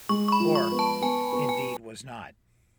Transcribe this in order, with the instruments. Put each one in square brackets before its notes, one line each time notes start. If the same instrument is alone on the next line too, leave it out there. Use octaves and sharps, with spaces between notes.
[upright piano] G#3 [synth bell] C#6
[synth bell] C#6
B5
[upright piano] F3
[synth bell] C#6
[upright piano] B3
[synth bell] A5
[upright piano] B3 [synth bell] G#5
[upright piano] B3
[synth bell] G#5